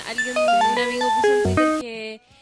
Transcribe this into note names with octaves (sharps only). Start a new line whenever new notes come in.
A6
D#5
F5
A5
B4
A5
G#4
F#2
D#4